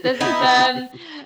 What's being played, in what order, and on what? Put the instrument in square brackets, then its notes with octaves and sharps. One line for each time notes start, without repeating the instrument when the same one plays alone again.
[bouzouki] B3 D#4 E4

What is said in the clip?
das ist, ähm,